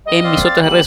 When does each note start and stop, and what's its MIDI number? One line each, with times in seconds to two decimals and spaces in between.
0.06 0.23 55
0.06 0.39 75
0.24 0.60 60
0.24 0.60 74
0.24 0.60 77
0.45 0.59 93
0.62 0.82 39
0.62 0.82 55
0.62 0.82 102